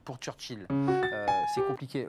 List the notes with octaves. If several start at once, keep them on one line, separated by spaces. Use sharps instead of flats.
C#3
F#4
A6
G#5
G4